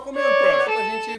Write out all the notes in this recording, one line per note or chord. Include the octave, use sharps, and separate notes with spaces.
C#5 D5
A4 E7